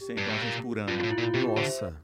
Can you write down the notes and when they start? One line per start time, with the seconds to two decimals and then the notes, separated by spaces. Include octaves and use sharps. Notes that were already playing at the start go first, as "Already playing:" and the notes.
Already playing: G4
0.18 G2
0.30 A2
0.42 A#2
0.88 G2 F4
1.00 A2 F4
1.11 E4
1.18 A#2
1.23 F4
1.34 C3 G4
1.57 D3 C5 E5